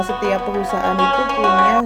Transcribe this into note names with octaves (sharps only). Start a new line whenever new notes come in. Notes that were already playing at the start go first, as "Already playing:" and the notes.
Already playing: F#4
B3
B3
B3
C#3
C#4
C#4
C#4
C#4
C#4
F#4
C#3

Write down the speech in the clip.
setiap perusahaan itu punya